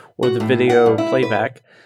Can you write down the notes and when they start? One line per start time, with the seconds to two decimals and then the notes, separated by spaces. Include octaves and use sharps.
0.23 F#4
0.40 A2
0.69 F#5
0.86 G2
0.98 E4
1.23 B4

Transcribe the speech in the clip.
or the video playback.